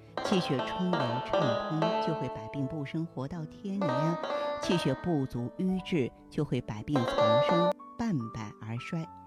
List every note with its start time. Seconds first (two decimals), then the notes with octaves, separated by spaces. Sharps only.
0.17 C4
0.25 C#4
0.32 C4
0.59 A3
0.93 A#3
1.00 A3
1.33 G3
1.42 G#3
1.82 A3
3.81 D4
3.89 D#4
4.23 C#4
4.30 D4
4.63 E4
4.71 D#4
6.96 C4
7.08 C#4
7.18 D4
7.49 D4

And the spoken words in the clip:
气血充盈畅通，就会百病不生，活到天年呀；气血不足瘀滞，就会百病丛生，半百而衰。